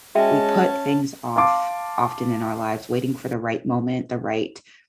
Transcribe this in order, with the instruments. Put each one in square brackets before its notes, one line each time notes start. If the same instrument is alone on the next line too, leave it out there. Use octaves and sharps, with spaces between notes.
[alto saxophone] G#3 [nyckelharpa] C#4 A5 [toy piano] F#4 E5 G5
[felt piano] F5 A5 C6 D6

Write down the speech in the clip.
we put things off often in our lives waiting for the right moment, the right